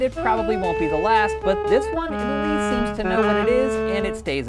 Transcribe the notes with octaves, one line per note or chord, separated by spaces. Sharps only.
E4
F#4
E4
F#4
A4
G#4
G#4
A4
E4
G#3
F#3
A3
G#3
A3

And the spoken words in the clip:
it probably won't be the last, but this one at least seems to know what it is and it stays